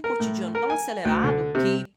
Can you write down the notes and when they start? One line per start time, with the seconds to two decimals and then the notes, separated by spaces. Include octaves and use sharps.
0.04 A#4
0.20 A2
0.55 A#4
0.70 G#5
1.05 D2
1.24 D3
1.55 C3